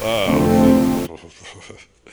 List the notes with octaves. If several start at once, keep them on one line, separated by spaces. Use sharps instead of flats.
F1 F2 D3 A3 C4